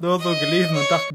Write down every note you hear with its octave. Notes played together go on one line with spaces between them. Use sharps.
D#5
C#5